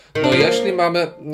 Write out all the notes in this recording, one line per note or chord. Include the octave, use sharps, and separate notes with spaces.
D#3
D4
F3
A#3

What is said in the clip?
no jeśli mamy